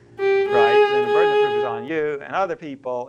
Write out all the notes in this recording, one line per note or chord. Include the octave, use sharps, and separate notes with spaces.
G4
G#4
G#4